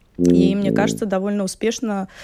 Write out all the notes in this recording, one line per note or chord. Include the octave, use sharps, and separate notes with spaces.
F2
A1